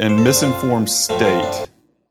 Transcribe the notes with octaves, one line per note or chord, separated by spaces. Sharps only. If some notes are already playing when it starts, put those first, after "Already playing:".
C5
A4
C4
D4
F4
A2 F3 A3
F4
D4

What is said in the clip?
and misinformed state.